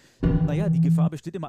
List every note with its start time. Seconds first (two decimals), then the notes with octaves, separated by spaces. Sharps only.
0.23 D#3 E3